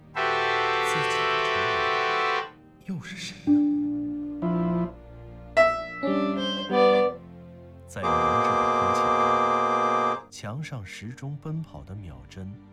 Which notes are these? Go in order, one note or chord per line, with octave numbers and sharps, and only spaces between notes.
F#4 G4 A4 B4 C5 E5
D4
F3 E4
E5
G3 C#4 D4
C5
G3 B3 D5
B2 A#3 G#4 C5 D6